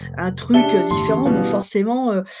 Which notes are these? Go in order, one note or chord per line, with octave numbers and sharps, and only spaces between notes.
F1
C#3 D4 G4 E5 A5 C#7 G7
G1 E2 A2 C6
D2 E3 C#4
B2 G3 B3 E4 F5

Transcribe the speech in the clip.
un truc, heu, différent, bon forcément,